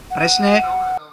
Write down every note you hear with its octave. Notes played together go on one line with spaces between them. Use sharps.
F#5